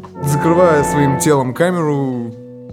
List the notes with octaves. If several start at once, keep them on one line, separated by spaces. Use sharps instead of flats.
A1 F2 E3 A4